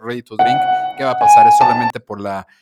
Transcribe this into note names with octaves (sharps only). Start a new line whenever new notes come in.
F#5
G#5
A5